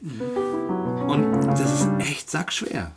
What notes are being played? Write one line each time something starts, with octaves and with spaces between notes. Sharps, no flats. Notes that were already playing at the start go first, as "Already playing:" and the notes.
B3
G4
E4
F#3
B2
C#4
A3
C#2
C#3
D4
G3